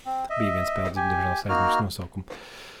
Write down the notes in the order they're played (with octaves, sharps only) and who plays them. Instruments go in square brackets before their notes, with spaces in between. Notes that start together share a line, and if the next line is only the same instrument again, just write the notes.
[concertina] C4
D#5 E5
G4 G#5
A#3 D#4 F#4 F6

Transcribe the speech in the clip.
Bija viena spēle, diemžēl es aizmirsu nosaukumu.